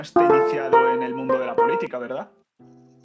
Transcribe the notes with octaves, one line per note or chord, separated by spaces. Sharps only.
F4
A4
A#4
C5
A#4